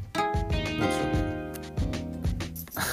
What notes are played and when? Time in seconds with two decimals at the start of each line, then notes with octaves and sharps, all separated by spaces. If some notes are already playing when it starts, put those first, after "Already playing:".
0.15 E4 G#4
0.53 D#2 D#4
0.81 F4 G4 C5
1.80 E2 B3 C#4